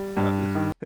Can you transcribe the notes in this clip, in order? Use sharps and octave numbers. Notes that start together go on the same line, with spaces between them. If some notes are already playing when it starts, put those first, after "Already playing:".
Already playing: G3
G2
D#3